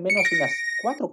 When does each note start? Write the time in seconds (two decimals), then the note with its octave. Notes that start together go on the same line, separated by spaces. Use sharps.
0.10 C#7
0.17 D7
0.25 A#6